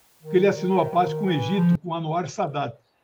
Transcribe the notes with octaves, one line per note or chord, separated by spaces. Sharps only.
D#3
D#3
E3
D#3
E3
F3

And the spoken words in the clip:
porque ele assinou a paz com o Egito, com Anwar Sadat,